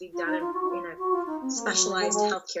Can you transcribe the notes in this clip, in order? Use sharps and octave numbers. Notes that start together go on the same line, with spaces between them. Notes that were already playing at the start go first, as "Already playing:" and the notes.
F4
D#4
F4
F#4
D#4
F4
F#4
F4
D#4
C4
A#3
F#3
F#3
G#3
F#3
G#3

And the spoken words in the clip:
be done in, in a specialized healthcare